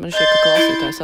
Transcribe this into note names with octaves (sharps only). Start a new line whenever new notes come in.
D#5 C6 G6 A6
E4